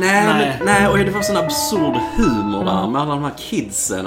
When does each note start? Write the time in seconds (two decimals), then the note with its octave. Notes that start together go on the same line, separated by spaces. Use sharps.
0.61 B4
0.72 C#2
0.97 B6
1.21 D#5
1.47 D4
1.76 E4
1.94 A5
2.23 E6
2.61 F#3